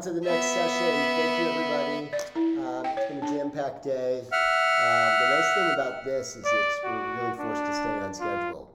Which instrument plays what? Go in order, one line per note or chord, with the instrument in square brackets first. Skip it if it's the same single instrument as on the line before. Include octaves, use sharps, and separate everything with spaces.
[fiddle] B3 E5
[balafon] D5
E4
G5
C#5
D4
[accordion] E5 F#5 F6
[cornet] D5
F#4
D4
F4